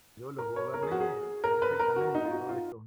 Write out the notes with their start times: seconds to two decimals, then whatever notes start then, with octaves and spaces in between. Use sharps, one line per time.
0.38 A#4
0.56 C#5
0.74 A#4
0.83 G#4
0.91 F#4
1.00 G#4
1.44 A#4
1.62 B4
1.79 A#4
1.96 F#4
2.15 D#4
2.25 F4
2.31 F#4
2.49 F4